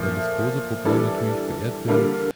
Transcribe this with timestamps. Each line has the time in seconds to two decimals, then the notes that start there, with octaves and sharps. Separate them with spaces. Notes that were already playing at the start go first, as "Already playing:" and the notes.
Already playing: A#2 F3 A3
0.85 E3 G3 D4 A4 D5
1.88 D3 G3 A#3 F4 A4